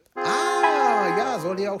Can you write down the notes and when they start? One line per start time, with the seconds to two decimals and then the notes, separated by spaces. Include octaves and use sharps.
0.16 C4 F4 G#4
0.63 G#5 B5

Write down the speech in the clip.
Ah, ja, soll hier auch